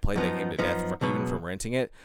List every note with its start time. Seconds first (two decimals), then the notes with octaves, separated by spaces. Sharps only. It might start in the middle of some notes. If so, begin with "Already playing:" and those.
0.16 F#2 F3 B3 D#4
0.59 F#2 F3 B3 D#4
1.01 C#2 B2 F#3 B3